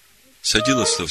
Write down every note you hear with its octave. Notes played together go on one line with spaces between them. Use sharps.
D#5
A4 A#4 A#5